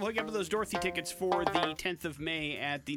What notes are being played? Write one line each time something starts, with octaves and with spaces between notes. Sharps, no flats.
D#3
F3
G3
G3
F3
D#3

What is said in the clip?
We'll hook you up with those Dorothy tickets for the 10th of May at the